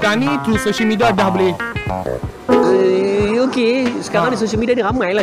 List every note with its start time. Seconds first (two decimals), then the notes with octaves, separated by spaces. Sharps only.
0.02 D#4
0.27 C#3
0.55 C4
0.78 F#4
1.02 A#2
1.18 A2
1.35 G2
1.60 A#3
1.76 G#4
1.89 F#2
2.06 B1
2.49 B3 G#4 A4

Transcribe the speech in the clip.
Sekarang ni through social media dah boleh. Uh, okey, sekarang Ha. ni social media ni ramai lah